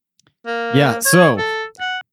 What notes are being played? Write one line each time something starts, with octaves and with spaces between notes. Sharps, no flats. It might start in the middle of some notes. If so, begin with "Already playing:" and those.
A#3
C#5
A4
F#5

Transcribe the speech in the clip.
Yeah, so